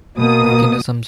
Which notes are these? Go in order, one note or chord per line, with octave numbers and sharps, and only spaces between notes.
B2 A#3 D#6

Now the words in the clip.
Organisms